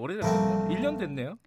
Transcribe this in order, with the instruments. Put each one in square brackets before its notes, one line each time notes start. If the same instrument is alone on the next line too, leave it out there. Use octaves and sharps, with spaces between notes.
[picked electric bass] A1 F3 G3 [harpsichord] A3 A#3 C4